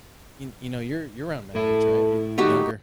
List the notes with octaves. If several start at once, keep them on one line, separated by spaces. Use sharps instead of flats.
A2 E4 A4
D#3 G3 A3 D#4 F#4 G4